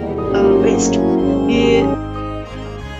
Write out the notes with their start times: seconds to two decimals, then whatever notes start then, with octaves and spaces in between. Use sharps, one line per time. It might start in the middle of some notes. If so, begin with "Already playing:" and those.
Already playing: E2 B2 G3 A4
0.27 A2 F#3 A#3 C#4 F4 G4
0.58 F#4 G#4
0.90 E4 F#4
1.20 F#2 D#3 G#3 C#4
1.51 G4 A4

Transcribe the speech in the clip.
呃，Beast 与